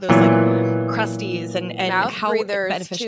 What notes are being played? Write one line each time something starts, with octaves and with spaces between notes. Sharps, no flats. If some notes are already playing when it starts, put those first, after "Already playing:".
A#2 E3 F#3 B3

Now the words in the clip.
those like crusties and and mouth how breathers beneficial.